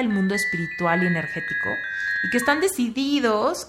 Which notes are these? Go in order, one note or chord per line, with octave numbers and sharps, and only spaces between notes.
A6
B6
D#7
G#6
A#6
G#6
G6
A#6
C#6